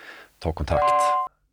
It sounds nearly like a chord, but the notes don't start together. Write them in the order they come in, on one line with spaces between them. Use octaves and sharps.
D5 F#5 C6